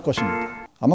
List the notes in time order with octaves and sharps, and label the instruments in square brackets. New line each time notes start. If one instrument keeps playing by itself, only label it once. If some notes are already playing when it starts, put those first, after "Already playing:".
[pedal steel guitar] A#3 F4 A4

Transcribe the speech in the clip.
것입니다. 아마